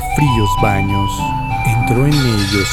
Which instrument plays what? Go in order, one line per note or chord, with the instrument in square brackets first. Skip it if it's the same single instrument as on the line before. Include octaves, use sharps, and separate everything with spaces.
[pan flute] F#5
G5
A5
[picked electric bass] G2 [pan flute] B5
[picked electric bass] D3 F#3 C4 [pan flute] G5
[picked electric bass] G2 [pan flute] B5
[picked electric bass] D3 F#3 C4 [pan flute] A5
[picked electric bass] A2 [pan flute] G5
[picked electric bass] F#3 C4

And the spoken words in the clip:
fríos baños. Entró en ellos